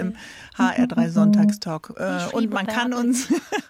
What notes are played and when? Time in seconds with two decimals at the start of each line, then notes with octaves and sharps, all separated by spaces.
0.60 B3
0.78 B3
0.96 A#3
1.16 G#3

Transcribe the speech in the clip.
im HR3 Sonntagstalk. Äh, und man kann uns